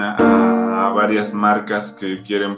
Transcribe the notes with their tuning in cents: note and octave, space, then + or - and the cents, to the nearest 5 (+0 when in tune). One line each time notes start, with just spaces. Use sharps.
A#3 -20 D4 +0 F4 +45